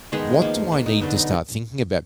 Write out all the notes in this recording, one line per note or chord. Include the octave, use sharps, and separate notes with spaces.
D#3 G#3 B3 G#4
F3 A#3
B2 A#3
D#4
D3 F#3 B3 D#4
D#4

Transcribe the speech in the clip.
what do I need to start thinking about?